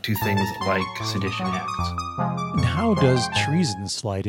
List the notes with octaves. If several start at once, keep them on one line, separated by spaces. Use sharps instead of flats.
A#5
A2 A5
A5
A#5
F#3 C6
C#6
A2 D6
D#6
F#3 C#6
D6
D#6
F2 D6
D#6
C3 F3 G#3
D6
F2 C#6
C6
C3 F3 G#3 C6
G5
A5
G#2 G#5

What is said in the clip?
to things like sedition acts. And how does treason slide